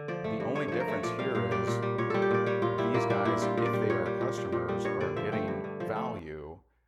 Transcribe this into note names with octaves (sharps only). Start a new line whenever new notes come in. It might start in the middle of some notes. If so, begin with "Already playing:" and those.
Already playing: D3
F3 D5
A3
G2
D3 C#5
F3 C#5
A#4
A3 C#5
A#2 D5
G3 F5
A#2 F5
G3 D5
A#2
G3
A#2 C#5
G3 A4
G4
A#2 D5
G3 C#5
A#2 F4
G3 E4
A#2 A#3
G3 D4
A#2 E4
G3 F4
A#2
D5
G3
A#2 C#5
G3
A#2
G3
A#2
G3
G2 C#5
D3 D5
F3 E5
A3 G5
G2
D3
F3
A3